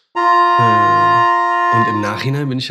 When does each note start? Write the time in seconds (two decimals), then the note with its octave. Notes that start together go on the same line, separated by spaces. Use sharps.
0.16 F4 A#5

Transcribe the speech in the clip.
Äh, und im Nachhinein bin ich